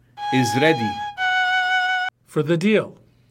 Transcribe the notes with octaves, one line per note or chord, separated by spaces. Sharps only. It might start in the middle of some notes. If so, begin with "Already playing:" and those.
G#5
F#5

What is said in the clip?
is ready For the deal.